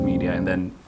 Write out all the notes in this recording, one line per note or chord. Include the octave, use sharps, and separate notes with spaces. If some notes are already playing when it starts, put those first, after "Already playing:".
Already playing: D2 C3 G3 C4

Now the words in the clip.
media and then